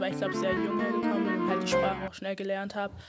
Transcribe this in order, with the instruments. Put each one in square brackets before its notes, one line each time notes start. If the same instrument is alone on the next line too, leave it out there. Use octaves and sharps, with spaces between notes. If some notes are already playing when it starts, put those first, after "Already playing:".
Already playing: [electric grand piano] C4
D3
[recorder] F#4
[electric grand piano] A3 [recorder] F4
[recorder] F#4
[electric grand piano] A3 [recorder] E4
[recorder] F4
[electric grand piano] A#3 [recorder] F#4
[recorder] F4
[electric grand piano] A#3 [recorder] D#4
[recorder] E4
[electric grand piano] D#4 [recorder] F#4
[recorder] F4
[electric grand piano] F#3 [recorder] G4
[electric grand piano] C#2 [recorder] C5